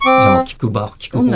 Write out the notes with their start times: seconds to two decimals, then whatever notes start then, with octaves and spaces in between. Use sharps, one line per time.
0.01 C#6
0.06 C4 D6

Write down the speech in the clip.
じゃあもう聞く場、聞く方向に。